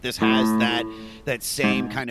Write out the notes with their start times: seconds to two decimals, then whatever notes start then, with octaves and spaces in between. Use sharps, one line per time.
0.22 A2
1.64 G#2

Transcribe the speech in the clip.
this has that that same kind